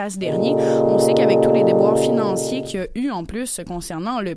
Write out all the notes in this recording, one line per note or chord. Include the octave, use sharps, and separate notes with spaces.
A#2 C#3 G4 A4 D#5